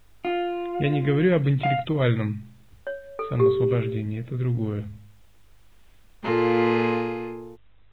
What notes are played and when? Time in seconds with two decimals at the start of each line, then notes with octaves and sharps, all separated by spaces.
0.25 F4
1.63 F5
2.87 C#5
3.19 A4
3.40 G4
6.22 A#2 A#3 F4 G#4 A4